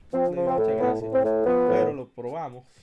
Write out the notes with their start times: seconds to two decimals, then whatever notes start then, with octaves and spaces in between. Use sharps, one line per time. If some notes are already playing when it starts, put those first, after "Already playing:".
0.13 F3 C4
0.36 F3
0.47 C4
0.58 A2
0.79 A2 B3
1.02 A2
1.13 C4
1.24 A2
1.46 F3 B3
1.68 A2